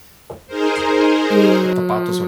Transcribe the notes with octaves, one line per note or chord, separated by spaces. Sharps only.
D#4 G#4 A#4 C5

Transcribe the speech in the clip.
Sagt